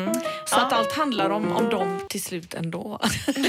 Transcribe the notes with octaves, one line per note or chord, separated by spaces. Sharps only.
E4
D#5
C#5
C#5
E3
F3
A#3
G4